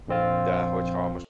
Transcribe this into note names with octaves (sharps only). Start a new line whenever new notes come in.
A#1 F2 C4 F4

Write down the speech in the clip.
De hogyha most